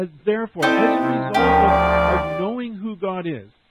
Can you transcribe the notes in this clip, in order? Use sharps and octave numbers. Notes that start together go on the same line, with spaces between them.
C4 D#4 E4 G4 A4 C5 D5
C3
D2 F3 C#4 G4 A#4
D5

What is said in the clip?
Therefore, as a result of, of knowing who God is,